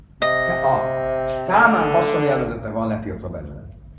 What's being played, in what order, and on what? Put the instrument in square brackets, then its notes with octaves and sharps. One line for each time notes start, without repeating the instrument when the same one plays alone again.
[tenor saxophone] C3 [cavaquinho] D#5
[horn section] D3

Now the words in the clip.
A Kálmán haszonélvezete van letiltva belőle.